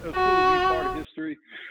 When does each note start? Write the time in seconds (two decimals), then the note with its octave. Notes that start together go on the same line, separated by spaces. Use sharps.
0.15 F#4